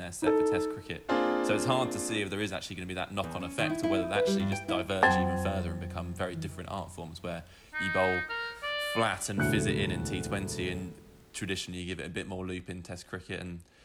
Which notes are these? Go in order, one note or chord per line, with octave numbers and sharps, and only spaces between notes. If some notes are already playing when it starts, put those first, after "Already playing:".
D#4 A4
A#3 C4 D4 F4 G#4
E2
C#4
D#3
E4
E4
D#4
B4
G3
G2
G5
E4
F2 F#3 C4
D#4
A#4
D5
E1 D2 A2 F#6 C#7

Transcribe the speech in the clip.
their set for Test cricket. So it's hard to see if there is actually going to be that knock on effect, or whether they actually just diverge even further and become very mm. different art forms, where you bowl flat and fizz it in in T20, and traditionally you give it a bit more loop in Test cricket, and